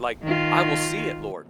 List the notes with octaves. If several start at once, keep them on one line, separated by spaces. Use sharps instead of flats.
D#3 F4